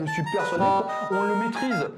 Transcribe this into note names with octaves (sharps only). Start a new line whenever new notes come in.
A5
A#5
B4
G3
D#5
A#4
G#5
F5